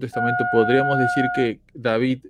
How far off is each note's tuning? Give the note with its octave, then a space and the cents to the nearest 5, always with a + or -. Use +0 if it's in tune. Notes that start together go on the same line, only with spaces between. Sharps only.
F#5 -45